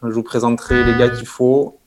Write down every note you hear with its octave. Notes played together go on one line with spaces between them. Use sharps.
A2 B3
A#2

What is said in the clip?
Je vous présenterai les gars qu'il faut.